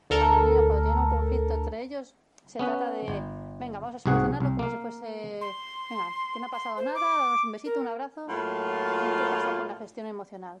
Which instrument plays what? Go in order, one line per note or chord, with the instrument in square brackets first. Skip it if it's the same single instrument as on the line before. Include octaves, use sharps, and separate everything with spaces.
[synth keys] D2 A4 A#4
[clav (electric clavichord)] B3 C#4 B4
G1
C2 G#2 F#4 G#4 F#5
C2
A#3 F5
[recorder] C6
C6
C5
D6
A#4
[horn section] A2 F#3 A#3 F4